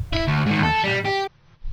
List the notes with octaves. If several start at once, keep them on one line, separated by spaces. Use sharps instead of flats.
E4
D2
G#2 D#3
A4
G3
G4